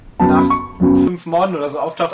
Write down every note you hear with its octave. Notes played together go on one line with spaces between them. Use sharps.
F#2 C#3 F#3 B3 A5
B5
C#6
F#2 C#3 F#3 B3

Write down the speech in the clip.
nach fünf Morden oder so auftaucht.